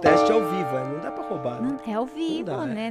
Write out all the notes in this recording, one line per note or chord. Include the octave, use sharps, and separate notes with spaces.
D#4 A4 D5 F5 G5 D6